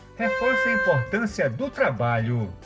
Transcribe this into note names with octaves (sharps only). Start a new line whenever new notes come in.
C5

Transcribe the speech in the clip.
reforça a importância do trabalho.